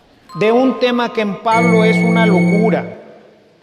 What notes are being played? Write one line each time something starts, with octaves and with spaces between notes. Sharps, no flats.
C6 D#6
A2 F3 A4 B4 C#7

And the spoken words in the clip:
de un tema que en Pablo es una locura.